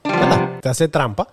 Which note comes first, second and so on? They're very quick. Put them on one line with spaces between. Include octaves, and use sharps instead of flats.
D4 G3 F3 B3 C3